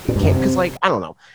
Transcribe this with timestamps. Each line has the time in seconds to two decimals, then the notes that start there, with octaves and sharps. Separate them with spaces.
0.08 A#2
0.16 G2
0.23 F#2
0.31 C3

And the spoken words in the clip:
can't because like I don't know.